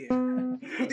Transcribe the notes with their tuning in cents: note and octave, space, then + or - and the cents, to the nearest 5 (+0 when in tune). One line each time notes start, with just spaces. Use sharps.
B3 +40